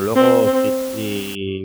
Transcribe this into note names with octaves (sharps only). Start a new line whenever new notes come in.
C4
C4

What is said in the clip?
luego sí. Y